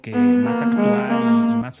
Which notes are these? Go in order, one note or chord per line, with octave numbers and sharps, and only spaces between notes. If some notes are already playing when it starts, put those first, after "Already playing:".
B3
A#3
G#3
A#3